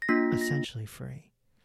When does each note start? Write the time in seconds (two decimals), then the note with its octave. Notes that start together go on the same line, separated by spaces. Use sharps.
0.02 A#6
0.09 A#3 D4 F4 B6
0.41 A#6